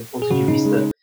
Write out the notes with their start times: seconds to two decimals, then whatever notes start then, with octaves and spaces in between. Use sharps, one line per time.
0.22 G#4
0.31 C#3 F#4
0.48 C#3 D#4
0.65 G#3